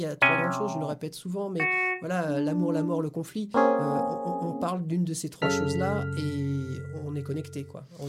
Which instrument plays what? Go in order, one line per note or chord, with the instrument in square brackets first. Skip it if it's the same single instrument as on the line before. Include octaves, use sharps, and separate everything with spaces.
[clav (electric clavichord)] C3 C#4 G#5
[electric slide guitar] F#4
[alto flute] D4
[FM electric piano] A#3 C4 C#4 G#4
F#2 C#3 A4 F6 B6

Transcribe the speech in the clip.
y a trois grandes choses, je le répète souvent, mais voilà, l'amour, la mort, le conflit, euh, on, parle d'une de ces trois choses là et on est connecté quoi. On